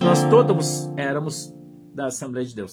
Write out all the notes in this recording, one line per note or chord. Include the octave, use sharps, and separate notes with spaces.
D3 F3 A#3 C4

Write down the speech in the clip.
Nós todos éramos da Assembleia de Deus.